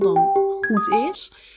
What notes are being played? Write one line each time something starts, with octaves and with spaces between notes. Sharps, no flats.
G4
G5
G4
G#6
D#6
G#5